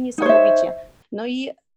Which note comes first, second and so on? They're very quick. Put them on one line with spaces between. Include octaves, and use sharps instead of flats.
D#4 C#5 C5 E5